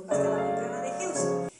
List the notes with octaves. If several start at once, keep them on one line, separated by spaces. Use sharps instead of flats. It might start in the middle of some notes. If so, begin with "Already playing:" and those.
C#3 F#3 A3 D5
F5
C#3 F3 G#3 C#5